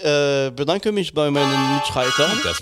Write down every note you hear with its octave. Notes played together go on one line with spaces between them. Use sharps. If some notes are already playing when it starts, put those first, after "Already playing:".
G#4 D5 A5 C#6 E6 G6
C#6 D#6 F6 F#6 G#6 B6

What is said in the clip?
äh, bedanke mich bei meinen Mitstreitern. Das